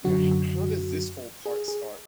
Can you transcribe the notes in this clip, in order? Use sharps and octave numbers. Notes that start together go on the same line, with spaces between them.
F#2 D3 F#3 F#4
G#4
G#4